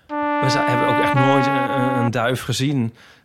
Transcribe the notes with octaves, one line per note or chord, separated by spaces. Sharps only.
D4
C#4
C#4